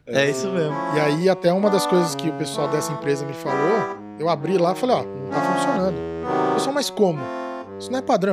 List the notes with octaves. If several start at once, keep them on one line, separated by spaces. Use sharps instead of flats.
C3
F3 A3 C#4 E4
F#3
B3 D4
C#3
E3 A3
E3
G3 B3 E4 G4
G#2
D#3 F#3
G2
D3 F3 A3 C#4
E2
C3 D#3 F#3 B3
F#3
A3 C4 F4
G2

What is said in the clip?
É assim. isso mesmo. E aí, até uma das coisas que o pessoal dessa empresa me falou, eu abri lá e falei, ó, não tá funcionando. O pessoal, mas como? Isso não é padrão.